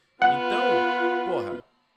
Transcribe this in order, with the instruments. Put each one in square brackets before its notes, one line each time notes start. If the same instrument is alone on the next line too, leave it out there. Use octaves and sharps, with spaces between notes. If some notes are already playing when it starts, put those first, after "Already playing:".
[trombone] B3 [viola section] F4 B4 [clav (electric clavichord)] F#5